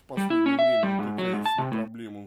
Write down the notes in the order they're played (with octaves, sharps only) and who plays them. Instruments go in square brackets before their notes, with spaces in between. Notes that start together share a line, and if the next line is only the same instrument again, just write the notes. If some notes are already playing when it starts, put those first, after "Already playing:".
[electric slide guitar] G3
E4
C#4
E5
G3
G#2
F#3
G#2
A5
C3
A2